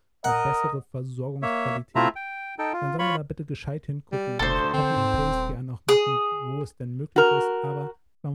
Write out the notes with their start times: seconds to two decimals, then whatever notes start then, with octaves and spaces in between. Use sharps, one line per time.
0.24 A#4 D#5 F#5
1.42 A#3 C#5 E5
1.95 A3 C4 E4 F4 E5 A#5
2.16 G5
2.59 D#4 A4 G5
2.73 F4
2.99 F4 C#5 B5 C#6
4.12 G3
4.39 F1 D2 A4 C5
4.73 D3 C4
4.96 G#2
5.17 D#1
5.88 G#4 D#6
7.16 F#4 A#4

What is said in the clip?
eine bessere Versorgungsqualität. Dann soll man da bitte gescheit hingucken und so Copy und Paste gern noch machen, wo es denn möglich ist. Aber man